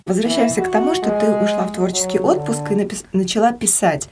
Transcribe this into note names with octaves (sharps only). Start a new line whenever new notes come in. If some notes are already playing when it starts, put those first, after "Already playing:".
E3
F#4
G#3
F#3
D3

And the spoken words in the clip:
Возвращаемся к тому, что ты ушла в творческий отпуск и напис- начала писать.